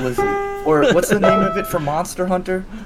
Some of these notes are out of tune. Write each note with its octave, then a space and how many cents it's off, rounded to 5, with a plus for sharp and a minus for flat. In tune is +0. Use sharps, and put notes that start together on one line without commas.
G4 +35
E5 -15